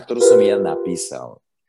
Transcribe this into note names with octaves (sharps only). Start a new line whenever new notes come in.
F4 G4 A#4 B4